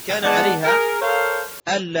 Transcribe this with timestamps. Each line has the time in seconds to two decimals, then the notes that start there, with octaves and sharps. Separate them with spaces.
0.24 G#3 B3 D#4 D5 F#5 A5
0.65 G#4 A#4
1.02 A4 A#4 C5 C#5 F5